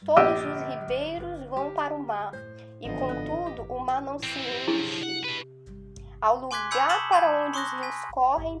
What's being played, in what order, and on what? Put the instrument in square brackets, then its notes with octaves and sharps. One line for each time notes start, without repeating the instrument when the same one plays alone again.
[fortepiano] A#1 D4 G4 D#5 D6 E6
[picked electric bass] G#1 F3 [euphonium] D3 [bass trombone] B3 [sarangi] D#5
[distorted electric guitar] E3 C4
[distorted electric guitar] F3 F#3 [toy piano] D4 E4 G#4
[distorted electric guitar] F#5
B2 B4
[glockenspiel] G#5 C6 D6 F#6 G#6 B6
G#5 B5 E6 G6 G#6 C#7
A5 C#6 D#6 B6 E7 F#7
G#5 A5 B5 G6 G#6
C6 C#6 D#6 F#6 A#6
G#5 B6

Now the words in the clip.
Todos os ribeiros vão para o mar, e contudo o mar não se enche. Ao lugar para onde os rios correm,